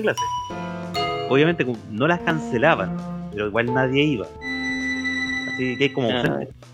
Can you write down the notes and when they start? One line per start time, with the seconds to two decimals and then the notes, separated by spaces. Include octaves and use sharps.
0.17 B5
0.50 E3 F3 A3
0.94 C#3 E3 G#4 F5 D#6
2.13 A#3
2.71 F3
3.68 A4
4.41 C4 B6